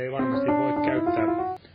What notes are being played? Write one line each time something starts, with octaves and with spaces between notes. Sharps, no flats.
C4
C#4
D4
D4
D#4
E4
F4
E4
F4
F#4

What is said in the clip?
ei varmasti voi käyttää